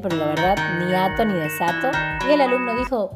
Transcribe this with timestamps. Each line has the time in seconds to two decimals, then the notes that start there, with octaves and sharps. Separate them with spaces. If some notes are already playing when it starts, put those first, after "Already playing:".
0.10 E3 F#6
0.37 D#3 A#6 C#7 F#7
0.57 D#3
0.63 F#6
0.89 A#6 C#7 F#7
1.15 F#6
1.41 A#6 E7
1.67 E3 F#6
1.93 D#3 A#6 E7
2.19 F#3 B5
2.46 D#6 G#6 C#7 E7
2.72 B5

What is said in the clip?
pero la verdad ni ato ni desato. Y el alumno dijo,